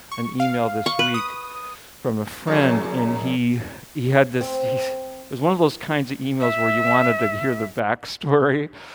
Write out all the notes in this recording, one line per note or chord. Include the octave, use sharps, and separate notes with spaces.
C#6
F5
C#6
B4
D#6
F2 A#2 C#3
C4
E5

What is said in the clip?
an email this week from a friend, and he he had this. He, it was one of those kinds of emails where you wanted to hear the backstory,